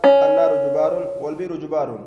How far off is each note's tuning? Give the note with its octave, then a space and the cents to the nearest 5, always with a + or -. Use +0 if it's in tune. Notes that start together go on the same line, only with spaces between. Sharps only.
C#4 +5